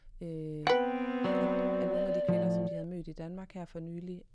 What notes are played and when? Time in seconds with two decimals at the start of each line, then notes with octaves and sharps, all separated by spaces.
0.67 B3 C4 B4 F#5 G5
1.24 F#3 D5
2.28 A2 F3